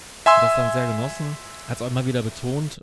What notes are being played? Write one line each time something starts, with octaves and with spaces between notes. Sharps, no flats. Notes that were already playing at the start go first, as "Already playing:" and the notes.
E5 G#5 C6 E6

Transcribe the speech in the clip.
Hat das dann sehr genossen. Hat es auch immer wieder betont.